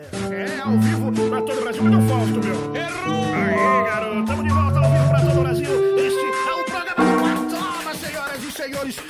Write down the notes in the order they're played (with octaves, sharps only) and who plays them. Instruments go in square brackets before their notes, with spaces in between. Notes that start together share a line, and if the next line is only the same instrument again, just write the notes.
[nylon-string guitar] G3
A2
A4
A2
D3
[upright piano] A2 D#3 B4
A#6
G2
[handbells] E5 C6
D#6
[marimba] A3
F#2
C#6
C#3
E5
D#3
E5
F4
[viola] G4
C5
[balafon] F#3 D#4 C#6 [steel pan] B3 A#4 G5